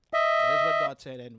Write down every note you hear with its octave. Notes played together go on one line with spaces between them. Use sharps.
D#5 E5